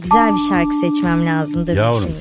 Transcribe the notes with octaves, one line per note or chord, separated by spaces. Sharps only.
D4 A5 D6